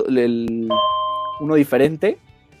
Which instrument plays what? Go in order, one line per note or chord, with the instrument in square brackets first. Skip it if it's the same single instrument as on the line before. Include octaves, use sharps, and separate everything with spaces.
[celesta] D#5 C6 G7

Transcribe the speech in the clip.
el, uno diferente.